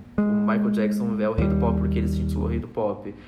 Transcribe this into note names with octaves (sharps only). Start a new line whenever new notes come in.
G#3
D#2 G3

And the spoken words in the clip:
o Michael Jackson é o rei do pop porque ele se intitulou rei do pop.